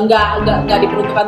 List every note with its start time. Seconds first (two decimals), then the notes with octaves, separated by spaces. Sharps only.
0.18 D#2
0.39 G1 C#2 D3 C5
0.68 E3 B3 A4
0.90 C4
1.04 C3 C5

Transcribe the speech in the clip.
enggak, enggak, enggak diperuntukkan